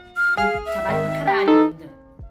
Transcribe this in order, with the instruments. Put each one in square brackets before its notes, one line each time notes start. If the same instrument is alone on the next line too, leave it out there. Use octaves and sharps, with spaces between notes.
[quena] F6
[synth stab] G#4 F6 [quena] F5
[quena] E5
[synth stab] G#1 D#3
G4
[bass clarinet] D#4 [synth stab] A4